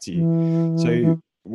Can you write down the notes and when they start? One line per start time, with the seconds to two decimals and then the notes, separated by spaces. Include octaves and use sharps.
0.13 F3
0.17 E3
1.01 E3